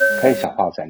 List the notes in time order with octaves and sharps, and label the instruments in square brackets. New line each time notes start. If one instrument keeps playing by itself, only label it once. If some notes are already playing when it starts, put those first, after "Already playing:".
Already playing: [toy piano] C#5